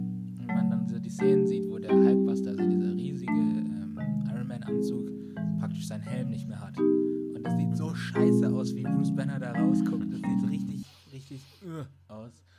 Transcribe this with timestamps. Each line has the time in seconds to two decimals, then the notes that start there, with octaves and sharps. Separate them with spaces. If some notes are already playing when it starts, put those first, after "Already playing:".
Already playing: A#2 F#3 B3 D4
0.49 C#3 F#3 A3
1.19 F#3 A3 D4 G4
1.88 G3 C4 E4 G4
2.58 F#3 A3 D4 F4
3.28 E3 A3 D4
3.97 C3 D#3 G#3
4.67 F3 G#3 C4 E4 G#4
5.36 A2 E3 G#3
6.06 C#3 F#3 A3
6.75 F#3 B3 D#4 G4
7.45 A#2 F3 A#3
8.15 B2 G#3 C4 F4 G#4
8.85 D3 F3 G#3 C#4
9.54 F3 G#3 C4 D#4
10.24 B2 G3 A#3 C#4